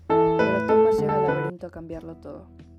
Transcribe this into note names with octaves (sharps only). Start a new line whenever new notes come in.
E3 A4
A2 B4
A3 A4
D3
A4
D3 B4